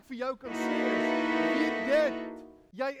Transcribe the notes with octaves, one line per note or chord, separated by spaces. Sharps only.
A#3 D#4 E4 F#4 A4 B4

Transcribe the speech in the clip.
ek vir jou kan sê is, weet dit, jy